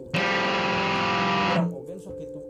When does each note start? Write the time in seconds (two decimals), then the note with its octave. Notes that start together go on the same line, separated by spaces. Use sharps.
0.14 F3 G3